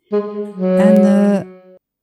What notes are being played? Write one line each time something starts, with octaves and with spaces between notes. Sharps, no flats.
G#3
F#3